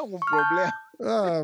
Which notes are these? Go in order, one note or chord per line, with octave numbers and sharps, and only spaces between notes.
C#6
F6
A5
G6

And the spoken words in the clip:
algum problema? Ah,